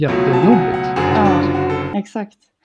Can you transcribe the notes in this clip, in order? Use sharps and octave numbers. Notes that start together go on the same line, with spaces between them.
C#2 B2 F#3 A3
A5
G#5
F#5
F#5
F#1 F#2 D3 G#4
F#4
D4
F4
F#4
A4